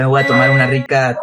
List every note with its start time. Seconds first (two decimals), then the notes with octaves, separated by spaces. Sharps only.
0.18 C#4 B6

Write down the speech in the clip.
me voy a tomar una rica